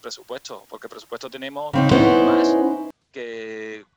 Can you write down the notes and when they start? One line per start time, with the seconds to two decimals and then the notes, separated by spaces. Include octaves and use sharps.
1.73 C#3 C4 D#4
1.91 B3 C#4 D#4 E4 B4 C5